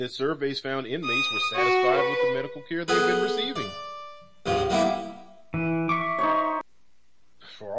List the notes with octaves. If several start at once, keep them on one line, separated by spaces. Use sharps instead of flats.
D#6
F#4
B4
B3 G#4 A4 B4
D5
C#2 G2 C3 F3
G3 A#3 B3 E4 G4
E3
E5 C#6 D6
D#4 C5 C#5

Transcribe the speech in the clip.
that surveys found inmates were satisfied with the medical care they've been receiving. For